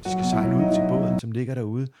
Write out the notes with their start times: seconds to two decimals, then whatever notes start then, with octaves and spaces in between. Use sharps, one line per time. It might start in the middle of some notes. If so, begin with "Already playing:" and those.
0.05 F#3 F#4 F#5
0.23 B2
0.33 E4 E5
0.41 F#3
0.59 F#3 D#4 D#5
0.77 B2
0.95 F#3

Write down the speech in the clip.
De skal sejle ud til båden, som ligger derude.